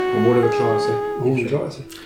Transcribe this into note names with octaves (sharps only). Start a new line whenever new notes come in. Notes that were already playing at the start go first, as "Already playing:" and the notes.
Already playing: F#4
G#4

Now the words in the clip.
Hon borde väl klara sig. Hon klarar sig.